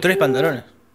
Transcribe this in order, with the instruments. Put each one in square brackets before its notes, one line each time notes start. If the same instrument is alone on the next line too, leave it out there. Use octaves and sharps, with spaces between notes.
[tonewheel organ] G4